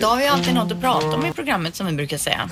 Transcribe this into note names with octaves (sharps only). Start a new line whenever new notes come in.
F3
D#3